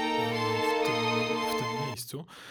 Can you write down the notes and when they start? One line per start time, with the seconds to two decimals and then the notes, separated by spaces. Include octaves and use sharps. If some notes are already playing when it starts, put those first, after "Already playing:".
Already playing: A#3 D#4 A4 G5 A#5
0.34 A5 C6
0.85 C6 D#6
1.34 A5 C6